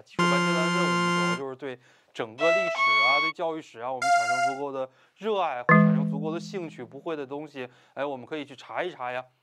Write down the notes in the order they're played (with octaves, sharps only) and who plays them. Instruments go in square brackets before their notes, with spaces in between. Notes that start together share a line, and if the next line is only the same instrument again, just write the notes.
[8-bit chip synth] F3 C6 F6
[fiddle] E5
C#6
[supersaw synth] F5
[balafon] E3 G#3